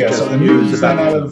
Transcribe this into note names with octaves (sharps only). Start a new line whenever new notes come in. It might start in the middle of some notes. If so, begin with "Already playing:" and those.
Already playing: G#3
C4 D#4
C#3 D#4
G#3 C#4 G#4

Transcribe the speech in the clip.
yeah, just so the news, news, about then the out